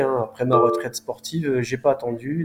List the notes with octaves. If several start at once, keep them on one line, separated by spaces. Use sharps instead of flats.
F4 A4 D5 D6